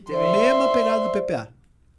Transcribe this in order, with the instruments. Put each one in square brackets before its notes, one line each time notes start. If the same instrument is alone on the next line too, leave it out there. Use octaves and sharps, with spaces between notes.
[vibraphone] C5 D5 [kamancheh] E5 C6